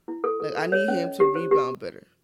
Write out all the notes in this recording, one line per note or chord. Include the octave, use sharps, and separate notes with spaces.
E4
A4
A4
A4
C#5
C#4
D#5
G4
C5
G4